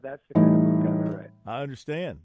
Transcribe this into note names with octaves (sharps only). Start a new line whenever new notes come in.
A2 E3 G3 D#4